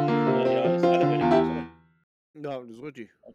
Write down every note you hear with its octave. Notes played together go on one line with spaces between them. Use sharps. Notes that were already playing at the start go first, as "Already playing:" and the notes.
Already playing: D3 F4
A#3
C3
C4
F3
C4 F4
D3
E2 F4
E4 G4